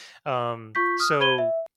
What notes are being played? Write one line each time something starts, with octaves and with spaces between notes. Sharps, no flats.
F4 C#6 G6 B6
D#6 F6
C5 B5 G#6 D#7 G7
E5